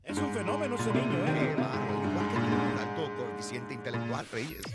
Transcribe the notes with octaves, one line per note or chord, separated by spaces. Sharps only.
G2
G#2
G#2
A#2
A#2
C3
D3
D#3
C3
C3
G#2
G#2
G2
G#2
A#2
G#2
A#2